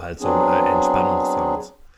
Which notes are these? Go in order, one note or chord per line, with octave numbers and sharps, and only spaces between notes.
F#3 B3 C4 D4 G#4